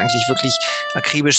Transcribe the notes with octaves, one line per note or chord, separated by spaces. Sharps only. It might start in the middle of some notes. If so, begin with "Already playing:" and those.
Already playing: F5
E5
D5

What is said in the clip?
eigentlich wirklich akribisch